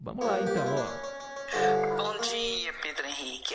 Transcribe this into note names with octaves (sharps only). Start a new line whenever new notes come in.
G2 F3 A#3
G4
F4
E4
D4
C#4
C#4
C#4
C#4
G2 D3 F3 C#4
A#3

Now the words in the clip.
Vamos lá então, ó. Bom dia, Pedro Henrique.